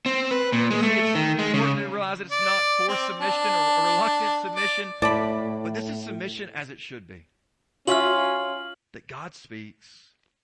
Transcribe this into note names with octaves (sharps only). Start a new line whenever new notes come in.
C4
B4
A#2
G#3
A3
D#3
G#3
C#3
D5
C4
D4
D5
A2 D5 A5 B5
C#4 F4 F#4 E5 F6 F#7